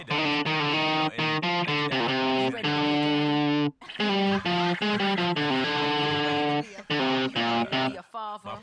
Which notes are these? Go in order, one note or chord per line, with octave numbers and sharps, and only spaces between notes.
D3
D#3
D3
D#3
D3
D#3
D#3
F3
D3
C3
A#2
C3
D3
G#3
G3
F3
G#3
G3
F3
D3
C3
D3
D3
C3
A#2
C3